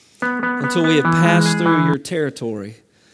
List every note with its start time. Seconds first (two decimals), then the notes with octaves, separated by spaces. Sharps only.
0.22 B3
0.43 B3
0.64 B3
0.84 B3
1.05 E3
1.25 G#3
1.46 G#4
1.66 E3